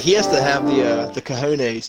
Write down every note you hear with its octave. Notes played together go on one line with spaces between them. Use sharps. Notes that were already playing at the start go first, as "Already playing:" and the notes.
D2 C3 G3 D4 G4
G2 F3 A3 D4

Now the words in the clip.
he has to have the uh, the cojones